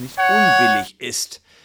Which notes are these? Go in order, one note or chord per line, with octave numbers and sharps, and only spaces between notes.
C#5 F#5